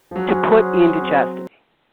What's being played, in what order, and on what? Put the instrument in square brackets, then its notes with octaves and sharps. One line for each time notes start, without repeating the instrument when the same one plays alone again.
[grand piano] F3
[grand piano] F#3 [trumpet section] C#4 G#4 C5 F#5
[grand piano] F#3
C4